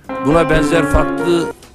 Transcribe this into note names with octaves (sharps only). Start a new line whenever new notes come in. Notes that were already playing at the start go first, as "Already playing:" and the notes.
C4
C4
D3
C#4
F4
A#4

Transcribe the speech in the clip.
buna benzer farklı